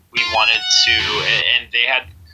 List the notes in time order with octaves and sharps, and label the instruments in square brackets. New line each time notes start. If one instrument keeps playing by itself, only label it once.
[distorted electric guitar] F4
G#5
F#5
F#4 A4